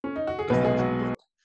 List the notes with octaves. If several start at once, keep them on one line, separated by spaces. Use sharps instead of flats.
C#4
D#4
F#4
G#4
B1 B2 B3 B4
G#3 G#4
F#3 F#4